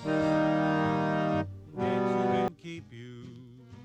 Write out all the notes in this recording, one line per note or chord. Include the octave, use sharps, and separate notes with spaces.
D#3 G3 A#3 D#4
B2 G3 B3